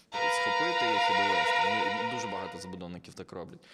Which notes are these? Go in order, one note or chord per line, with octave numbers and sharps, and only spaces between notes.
A#4 B4 F5 A#5